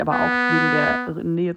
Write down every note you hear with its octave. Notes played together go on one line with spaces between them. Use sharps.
B3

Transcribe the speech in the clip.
aber auch wegen der Nähe